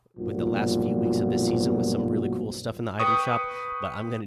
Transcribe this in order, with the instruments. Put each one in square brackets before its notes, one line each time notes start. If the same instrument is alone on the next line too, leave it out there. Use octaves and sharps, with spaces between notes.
[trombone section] B1 G2 A#2 F3 F#4
[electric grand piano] B4 G5 C#6 D#6